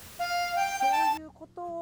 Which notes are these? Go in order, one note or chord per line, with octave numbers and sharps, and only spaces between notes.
F5
G5
G5
A5